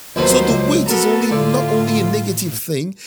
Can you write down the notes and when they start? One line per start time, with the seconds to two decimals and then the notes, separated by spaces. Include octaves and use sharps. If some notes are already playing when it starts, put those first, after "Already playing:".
0.16 D#2 F3 F#3 B3 C5
0.50 C#2
0.86 B3 F#4 A4 A#4 A#5
1.31 A2 D3 F4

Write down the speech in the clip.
So the weight is only not only a negative thing,